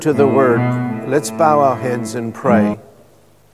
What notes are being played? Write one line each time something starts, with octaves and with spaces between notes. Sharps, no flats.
A2
B2
A2
G#2